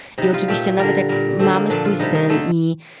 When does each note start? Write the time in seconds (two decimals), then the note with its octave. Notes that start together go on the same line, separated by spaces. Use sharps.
0.18 C3 G3 D#4
0.34 F4
0.48 A#2 A3 G4
0.79 D3 G3 A#4
1.09 A#2 G3 A#4
1.39 D3 A3 C4
1.54 A#3
1.70 A#2 F3 A3 D4
1.85 F4
1.99 C3 G3 D#4
2.15 D#4
2.30 D3 A3 D#4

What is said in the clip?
I oczywiście nawet jak mamy swój styl i